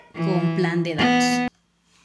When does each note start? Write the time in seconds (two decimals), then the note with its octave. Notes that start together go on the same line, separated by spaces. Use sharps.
0.15 E3
0.97 B3